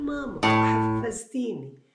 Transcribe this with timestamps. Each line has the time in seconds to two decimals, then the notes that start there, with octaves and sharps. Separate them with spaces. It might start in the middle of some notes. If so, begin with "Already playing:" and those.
0.43 A2 C#5